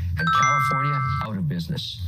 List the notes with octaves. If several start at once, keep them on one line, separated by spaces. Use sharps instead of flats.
G6
E6
D6
C7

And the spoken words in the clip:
and California out of business.